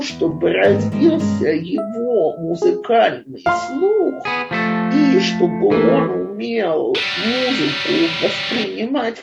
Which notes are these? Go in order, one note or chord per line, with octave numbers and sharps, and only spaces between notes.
E2
E2 G#2 D#3 E3 B3 B4
A2 D#3 F3 G3 G#3 A#3
G2 B2 D#3 G#3 C#4 A#4
E5
G#4
F5 C6
B3 G#4
F3 A3 A4
E3 A3 A#3
F#3 G3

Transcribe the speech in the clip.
чтобы развился его музыкальный слух, и чтобы он умел музыку воспринимать